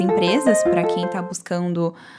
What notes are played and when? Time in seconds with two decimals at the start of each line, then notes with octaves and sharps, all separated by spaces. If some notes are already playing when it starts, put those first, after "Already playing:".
Already playing: F4
0.09 A4
0.27 C5
0.46 D#5
0.65 F4
0.83 A4
1.03 C5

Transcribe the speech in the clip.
empresas para quem está buscando